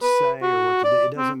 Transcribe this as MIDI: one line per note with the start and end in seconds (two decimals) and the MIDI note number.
0.02 0.30 71
0.42 0.83 66
0.84 1.06 74
1.18 1.30 60